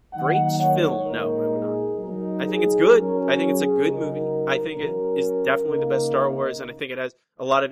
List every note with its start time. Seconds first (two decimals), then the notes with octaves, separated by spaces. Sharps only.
0.13 D#3 F#3 A#3 D#4 F#5
0.60 C#5
1.06 A#2 G#3 D#4 A#4
1.52 G#4
1.98 F#3 D#4 A#4
2.45 G#4
2.90 F#3 C#4 A#4
3.22 G#4
3.53 G#4
3.83 C#3 F#3 D#4 A#4
4.76 F#3 C#4
5.69 C#3 A#3 D#4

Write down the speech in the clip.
great film. No, I would not. Hmm. I think it's good. I think it's a good movie. I think Mhm. it is definitely the best Star Wars, and I think it has a lot of